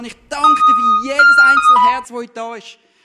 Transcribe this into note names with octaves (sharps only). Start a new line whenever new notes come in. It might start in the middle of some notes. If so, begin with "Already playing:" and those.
D#6
F6
F6
D#6
B5